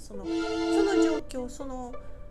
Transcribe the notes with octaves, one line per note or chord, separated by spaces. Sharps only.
E4 A4 F5 F6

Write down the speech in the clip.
そのその状況その